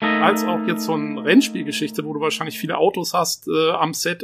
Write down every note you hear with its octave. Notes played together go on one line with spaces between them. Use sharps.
A3 A#3 D#4 A4 D#5